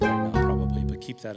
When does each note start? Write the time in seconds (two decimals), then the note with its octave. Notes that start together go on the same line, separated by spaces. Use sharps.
0.01 A2 G#4 C5 G5
0.34 C#2 G#2 A#3 F#4